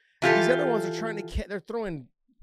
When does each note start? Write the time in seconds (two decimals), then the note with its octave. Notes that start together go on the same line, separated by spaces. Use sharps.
0.22 E3 F4 G4 A4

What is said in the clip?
These other ones are trying to catch. They're throwing,